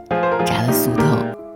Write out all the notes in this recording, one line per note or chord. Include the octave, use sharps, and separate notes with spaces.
F3 F4 G#4
C5
A#4
F3 F4 G#4
A#2 D#4 G4
A#2 G4 A#4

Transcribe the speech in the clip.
炸的酥透，